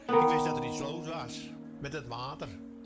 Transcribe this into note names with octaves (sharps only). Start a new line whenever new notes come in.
D#3 B3